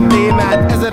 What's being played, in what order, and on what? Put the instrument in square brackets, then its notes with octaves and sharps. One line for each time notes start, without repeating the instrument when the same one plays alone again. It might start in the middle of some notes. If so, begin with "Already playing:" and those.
Already playing: [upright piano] A#2
[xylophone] C#6
A#5
D#5